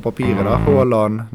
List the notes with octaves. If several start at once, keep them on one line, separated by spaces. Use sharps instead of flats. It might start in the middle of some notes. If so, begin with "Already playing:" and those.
G2
G2
A1
G2